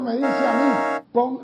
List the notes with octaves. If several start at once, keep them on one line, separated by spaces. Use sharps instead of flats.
C#4 D#4 A#4 C#5 E5 F5